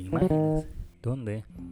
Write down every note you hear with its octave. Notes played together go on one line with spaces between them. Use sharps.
E3
F#3
D#3